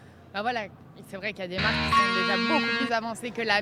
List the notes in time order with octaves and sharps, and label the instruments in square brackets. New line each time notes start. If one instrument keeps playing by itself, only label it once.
[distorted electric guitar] D#2
[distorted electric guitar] A#3 [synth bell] C#6 A#6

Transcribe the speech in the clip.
bah voilà, c'est vrai qu'il y a des marques qui sont déjà beaucoup plus avancées que la